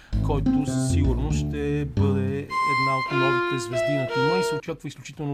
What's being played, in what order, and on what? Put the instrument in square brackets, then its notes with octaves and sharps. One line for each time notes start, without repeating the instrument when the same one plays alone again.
[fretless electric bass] G#1
C4
C3
F2
A#1
D2
G2
[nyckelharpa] C6
F4
E5
A#4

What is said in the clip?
който със сигурност ще бъде една от новите звезди на тима и се очаква изключително